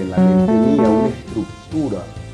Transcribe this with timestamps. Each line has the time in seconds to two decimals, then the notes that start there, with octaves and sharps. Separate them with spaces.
0.17 F#3
0.48 A3
0.78 A3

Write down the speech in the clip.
en la mente mía una estructura,